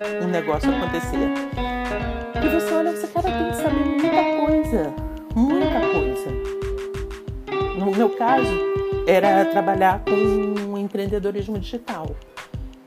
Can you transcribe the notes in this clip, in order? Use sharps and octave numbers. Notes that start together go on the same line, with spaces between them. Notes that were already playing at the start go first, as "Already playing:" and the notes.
Already playing: G#3
C#4
B3
C#4
B3
G#3
A#3
A#3
G#3
A#3
D#4
C#4
E4
D#4
C#4
D#4
E4
G4
G#4
G4
E4
G4
E4
G4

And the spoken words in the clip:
um negócio acontecer. Que você olha, você cara tem que saber muita coisa, muita coisa. No meu caso, era trabalhar com empreendedorismo digital.